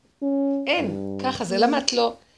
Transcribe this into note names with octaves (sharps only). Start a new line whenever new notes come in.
C#4
G2
A#3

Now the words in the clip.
אין, ככה זה. למה את לא...